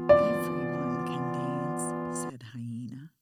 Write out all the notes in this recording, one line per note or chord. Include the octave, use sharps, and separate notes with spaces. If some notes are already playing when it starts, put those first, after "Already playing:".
Already playing: E3 B3 F4
D5